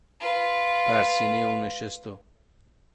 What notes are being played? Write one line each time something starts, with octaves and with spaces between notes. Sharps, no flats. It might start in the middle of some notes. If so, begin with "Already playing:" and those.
F4 B4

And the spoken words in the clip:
بر سینه اون نشست و